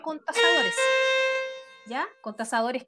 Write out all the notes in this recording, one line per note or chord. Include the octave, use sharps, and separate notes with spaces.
A#4
C5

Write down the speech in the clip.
con tasadores. ¿Ya? Con tasadores